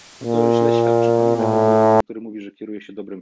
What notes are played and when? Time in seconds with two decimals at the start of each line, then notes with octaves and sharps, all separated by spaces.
0.23 A#2
1.37 A2